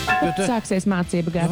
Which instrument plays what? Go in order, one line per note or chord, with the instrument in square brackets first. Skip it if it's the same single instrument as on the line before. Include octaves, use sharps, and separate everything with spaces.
[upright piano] F#5 C6 F6 G#6 A6 E7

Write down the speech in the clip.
tad tu- sāksies mācību Jo gads.